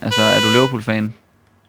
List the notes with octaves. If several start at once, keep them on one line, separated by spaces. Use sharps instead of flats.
B4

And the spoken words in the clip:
Altså, er du Liverpool-fan?